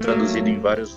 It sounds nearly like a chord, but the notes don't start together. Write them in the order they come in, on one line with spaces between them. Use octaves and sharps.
A3 A#3 F#3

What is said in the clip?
traduzido em vários